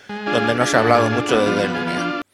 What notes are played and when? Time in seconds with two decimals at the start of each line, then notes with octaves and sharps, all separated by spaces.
0.09 G#3
0.26 D4 F4 G#4
0.44 D4
0.60 D4 F4 G#4
0.77 A2 F#4 A4
0.94 D4 F4 G#4
1.12 D4
1.29 B3 F#4
1.46 F3 F4
1.63 B3 F#4
1.75 F4 G#4
1.81 F3
1.87 F4
1.98 D4